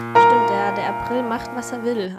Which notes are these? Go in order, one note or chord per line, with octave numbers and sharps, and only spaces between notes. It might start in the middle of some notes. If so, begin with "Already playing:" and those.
Already playing: A#2
A#4 A#5